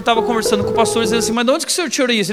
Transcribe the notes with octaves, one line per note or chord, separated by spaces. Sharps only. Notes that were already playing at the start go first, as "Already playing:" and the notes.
F#3 G#4
B4
A2 A4
G#4
F3 A4
G#4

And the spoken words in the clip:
estava conversando com o pastor, dizendo assim, mas de onde que o senhor tirou isso?